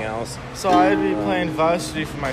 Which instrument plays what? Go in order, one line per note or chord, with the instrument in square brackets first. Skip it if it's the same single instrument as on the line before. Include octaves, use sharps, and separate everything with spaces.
[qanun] D#4 G4 G#4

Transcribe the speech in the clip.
Yeah. else. So I'd be um, playing varsity for my